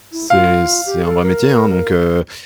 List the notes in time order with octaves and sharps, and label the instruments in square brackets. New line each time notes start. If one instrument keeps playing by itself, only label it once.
[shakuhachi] E4
[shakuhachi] F4 [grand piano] F5
[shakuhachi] G4
A4
A#4